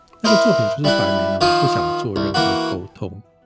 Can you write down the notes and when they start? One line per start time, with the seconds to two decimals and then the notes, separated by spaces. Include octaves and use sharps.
0.25 E4 A#4 C5 D#5
0.84 G3 E4 B4
1.41 D#3 F3 F4 D#6
2.16 C2
2.34 E3 A#3 F#4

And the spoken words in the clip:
那个作品就是摆明了我不想做任何沟通，